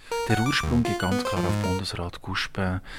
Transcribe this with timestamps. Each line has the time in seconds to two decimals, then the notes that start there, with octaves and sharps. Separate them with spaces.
0.11 A#4
0.30 F#5
0.46 D6
0.63 D#2
0.85 F4
1.00 F#6
1.11 B3
1.25 C5
1.37 F3
1.49 G#2
1.64 A#4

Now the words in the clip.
Der Ursprung geht ganz klar auf Bundesrat Guspin